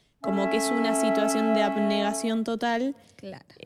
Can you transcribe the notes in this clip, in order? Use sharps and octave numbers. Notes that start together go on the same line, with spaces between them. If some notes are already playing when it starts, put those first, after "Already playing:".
A3 C#4 E5